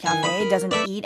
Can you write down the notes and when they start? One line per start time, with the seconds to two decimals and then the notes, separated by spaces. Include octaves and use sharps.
0.06 D#3 E3 G#5
0.23 B5 D#6
0.40 A#4
0.71 A3 B4 D5 E5